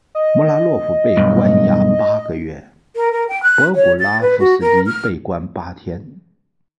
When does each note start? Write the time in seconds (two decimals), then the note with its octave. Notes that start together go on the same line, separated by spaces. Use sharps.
0.15 D#5
1.17 B1 G2
2.96 A#4
3.12 A#4
3.29 G5
3.43 F#6
3.75 C#5
4.00 A6
4.22 B4
4.39 F#4
4.61 A#4
4.87 F6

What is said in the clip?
穆拉洛夫被关押八个月。博古拉夫斯基被关八天，